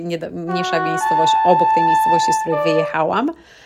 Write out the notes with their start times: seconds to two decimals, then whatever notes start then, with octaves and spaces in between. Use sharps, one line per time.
0.49 F#4
1.01 A5
2.53 D5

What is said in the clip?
nie mniejsza miejscowość, obok tej miejscowości, z której wyjechałam,